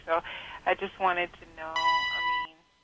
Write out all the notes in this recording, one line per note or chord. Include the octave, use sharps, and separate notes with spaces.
B5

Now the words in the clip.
So I just wanted to know, I mean,